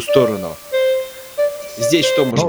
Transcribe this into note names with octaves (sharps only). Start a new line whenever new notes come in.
D5
C5
D5
D5
C5